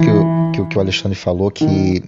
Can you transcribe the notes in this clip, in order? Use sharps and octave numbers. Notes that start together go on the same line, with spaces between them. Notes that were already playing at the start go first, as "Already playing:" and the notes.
Already playing: E3
D#3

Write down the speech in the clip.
que, eu, que, que, o Alexandre falou, que,